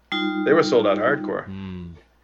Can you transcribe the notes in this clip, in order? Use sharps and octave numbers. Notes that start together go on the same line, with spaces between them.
G3 D#4 F4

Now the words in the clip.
They were sold out hardcore.